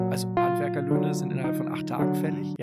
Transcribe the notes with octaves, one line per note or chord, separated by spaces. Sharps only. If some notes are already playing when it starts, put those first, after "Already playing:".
Already playing: A#2 F#3
F4
D3 F#3
D#4
D3 F#3 D4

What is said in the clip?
Also Handwerkerlöhne sind innerhalb von acht Tagen fällig, mhm.